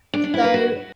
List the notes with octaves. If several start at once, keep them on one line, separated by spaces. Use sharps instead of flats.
D4
D4
E4
B4
F#4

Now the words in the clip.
So